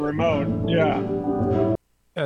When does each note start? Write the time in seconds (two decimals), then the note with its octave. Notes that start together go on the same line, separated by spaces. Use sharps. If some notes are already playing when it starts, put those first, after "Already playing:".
0.18 A2
0.33 E3 A3 D4
0.48 A2
0.63 E3 A3 D4
0.79 G3
0.94 B3 D4 G4
1.08 G3
1.24 B3 D4 G4
1.39 A2
1.54 G3 E4